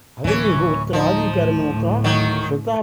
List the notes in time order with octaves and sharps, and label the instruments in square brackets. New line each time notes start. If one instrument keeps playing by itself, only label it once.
[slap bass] D1 [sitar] E3 C#4
[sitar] F3 [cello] D#4
[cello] A2
[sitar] D#3 F#3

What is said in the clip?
अग्निहोत्र आदि कर्मों का स्वतः